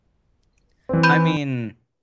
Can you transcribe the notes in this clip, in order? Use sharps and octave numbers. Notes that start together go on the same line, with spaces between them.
E3 C4
B5 G6 D#7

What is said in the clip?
I mean,